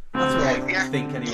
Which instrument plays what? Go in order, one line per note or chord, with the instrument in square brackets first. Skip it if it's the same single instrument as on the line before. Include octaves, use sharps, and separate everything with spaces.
[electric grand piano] D2 [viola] C4
[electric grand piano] C3
D4
C3
C4
D3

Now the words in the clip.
That's what I Yeah, think anyway.